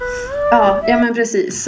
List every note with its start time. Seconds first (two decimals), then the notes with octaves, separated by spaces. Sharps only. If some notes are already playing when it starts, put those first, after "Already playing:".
Already playing: B4
0.34 D5
0.82 E5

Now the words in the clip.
Ja, ja men precis.